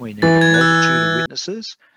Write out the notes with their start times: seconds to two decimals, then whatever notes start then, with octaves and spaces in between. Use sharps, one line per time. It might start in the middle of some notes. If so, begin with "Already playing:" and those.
0.22 E3 A6
0.41 G#6
0.54 F#6
0.61 E6